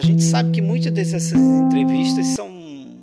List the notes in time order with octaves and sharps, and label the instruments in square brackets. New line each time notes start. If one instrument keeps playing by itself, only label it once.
[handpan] E3
C4